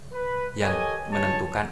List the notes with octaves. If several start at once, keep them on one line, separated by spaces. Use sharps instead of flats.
B4
G4 A4 A#4 C#5 D#5 G#5
C#2 G2 C#5 A5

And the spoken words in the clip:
yang menentukan